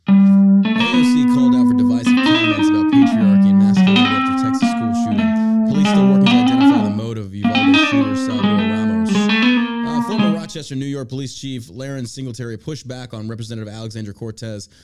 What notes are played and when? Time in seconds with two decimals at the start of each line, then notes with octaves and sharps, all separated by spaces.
0.08 G3
0.65 A3
0.76 A3
0.80 A#3
0.94 B3
2.07 B3
2.17 C4
2.26 D#4
2.35 E4
2.44 D#4
2.51 D4
2.59 D#4
2.93 C#4
3.02 A#3
3.11 A3
3.20 G3
3.77 F#3
3.87 G3
3.96 B3
4.05 C4
4.62 A#3
5.11 G#3
5.18 A3
5.74 G3
5.85 G#3
5.93 G3
6.26 A#3
6.31 B3
6.46 C4
6.60 C#4
6.69 D4
6.78 G#3
7.45 A#3
7.55 C4
7.63 C#4
7.74 D#4
7.83 D4
7.92 C#4
8.01 C4
8.30 B3
8.39 G3
8.44 G#3
8.58 A3
9.09 G3
9.15 G#3
9.29 A3
9.42 B3
9.57 A#3
10.11 A3
10.19 G#3